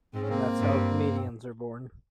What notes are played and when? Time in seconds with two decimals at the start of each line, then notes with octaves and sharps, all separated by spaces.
0.14 G#2 G#3 C4
0.21 C#4
0.29 A#3 C4
0.60 G2 G3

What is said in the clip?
And that's how comedians are born.